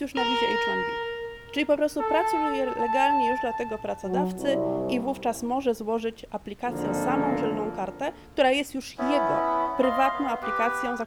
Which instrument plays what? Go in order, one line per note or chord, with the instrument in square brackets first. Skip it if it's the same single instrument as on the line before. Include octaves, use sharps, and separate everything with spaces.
[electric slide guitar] A#4
[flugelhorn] A4
A5
[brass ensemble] F#3
C2
[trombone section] G#1 D3 F3 A#3 F4 A4
[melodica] B3 C#4 E4
D#5 F5 C6
B3
G4 B4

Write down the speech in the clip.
już na wizie H1B. Czyli po prostu pracuje legalnie już dla tego pracodawcy i wówczas może złożyć aplikację o samą zieloną kartę, która jest już jego prywatną aplikacją, za